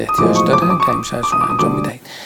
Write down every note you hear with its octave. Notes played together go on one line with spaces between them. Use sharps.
D#6
B1 A2 F3 G#3 D6
C#6
D6
D#6
D6
C#6
D6
D6
D#6
D6
D#6
D2 D3 G3 D6